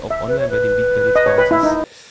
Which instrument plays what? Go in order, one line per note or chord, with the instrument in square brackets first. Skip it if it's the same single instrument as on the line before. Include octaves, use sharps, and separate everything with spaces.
[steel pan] E5
[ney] B4
C#5
B4
[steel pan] D#5
C#5
B4
E4
D#4